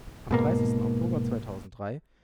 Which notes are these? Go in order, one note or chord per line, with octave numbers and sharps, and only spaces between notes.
G#2 B2 A#3